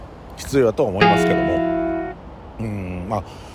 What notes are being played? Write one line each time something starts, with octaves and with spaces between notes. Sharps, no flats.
F3 E4 F#4 G#4 F5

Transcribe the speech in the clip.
必要だと思いますけども。うんまあ